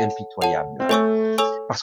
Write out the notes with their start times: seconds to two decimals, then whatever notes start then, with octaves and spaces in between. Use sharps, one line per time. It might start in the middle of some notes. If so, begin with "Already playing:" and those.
Already playing: A4 C#5 F#5 A5
0.41 A4 C#5 F#5 A5
0.80 C4
0.89 A3 A4 C#5 G#5 C#6 E6
1.38 A4 C#5 G#5 C#6 E6